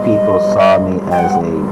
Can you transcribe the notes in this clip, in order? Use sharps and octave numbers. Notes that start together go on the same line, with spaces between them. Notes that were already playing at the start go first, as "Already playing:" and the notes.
Already playing: D#5
G5
F#5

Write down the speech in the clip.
people saw me as a